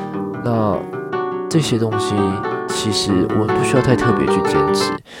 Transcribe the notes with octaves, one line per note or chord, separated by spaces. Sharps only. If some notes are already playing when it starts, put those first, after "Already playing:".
Already playing: A#2 D#3 G3
G2
C3
D#3
F#3
C3
F#3 D4 F#4
F#3
A2
A2
F#3 D4 F#4
F#3
D#4 G4
C3
F#4 A4
C3
F#3 F#4 A4
F#3
A2
A2
F#3 F#4 A4
F#3
A4 C5
G2
D4 F#4
G2
G2 G4 A#4
D3 A4
G4 A#4
G3
A4 C5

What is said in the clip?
那这些东西，其实我们不需要太特别去坚持，